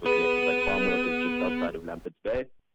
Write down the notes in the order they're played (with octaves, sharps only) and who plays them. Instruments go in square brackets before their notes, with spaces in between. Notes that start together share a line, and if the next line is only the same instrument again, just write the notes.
[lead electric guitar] B3 [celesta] G#4 [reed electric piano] B4 [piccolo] D#7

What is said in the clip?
were collected by farm workers just outside of Lampert's Bay.